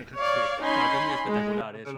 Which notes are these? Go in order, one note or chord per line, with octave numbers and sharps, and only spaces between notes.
C#5 D5 F5
C#4 D#4 G#5 B5 C6
G#3